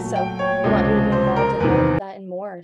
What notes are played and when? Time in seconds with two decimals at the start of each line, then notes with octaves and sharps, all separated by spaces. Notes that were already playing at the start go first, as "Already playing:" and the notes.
Already playing: A#2 F#3 A3
0.16 G5
0.39 C#5
0.64 C#2 C3 F3 G#3
1.12 C5
1.36 A#4
1.60 E2 C3 D#3 B4